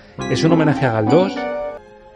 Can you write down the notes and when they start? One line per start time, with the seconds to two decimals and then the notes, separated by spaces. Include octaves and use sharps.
0.18 C2 C3 F4 G4 G#5 B6
0.48 D#3 C4 C#4 A4
0.73 F4 G5
1.06 F#3 B3 C#4 D4 F#5 D7
1.36 A#4 D5 F#5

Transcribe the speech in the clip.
Es un homenaje a Galdós,